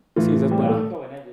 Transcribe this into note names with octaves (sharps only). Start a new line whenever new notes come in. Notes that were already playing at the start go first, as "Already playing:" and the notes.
A2 E3 A3 F4
F4
G3 G4
A3 A4